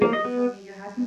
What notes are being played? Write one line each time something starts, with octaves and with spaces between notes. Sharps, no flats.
A#3
D#5
B3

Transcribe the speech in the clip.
wir über die Familie hatten,